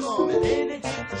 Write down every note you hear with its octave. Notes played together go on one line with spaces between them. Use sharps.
D#4 F#4
F4 A4
F4 A4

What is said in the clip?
nome é Benedito